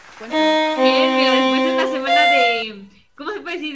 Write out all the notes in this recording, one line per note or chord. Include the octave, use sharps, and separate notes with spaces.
D#4
C4
F5